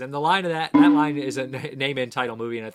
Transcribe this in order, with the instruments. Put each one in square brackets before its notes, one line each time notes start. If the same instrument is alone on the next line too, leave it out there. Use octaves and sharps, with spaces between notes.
[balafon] C#4 D4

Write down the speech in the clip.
And the line of that that line is a name and title movie, and at